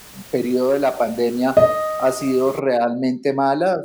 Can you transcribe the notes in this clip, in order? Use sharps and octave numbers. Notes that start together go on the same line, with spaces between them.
D#5